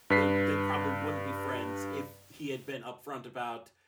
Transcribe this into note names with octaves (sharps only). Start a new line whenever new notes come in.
G2 B4 B6 C7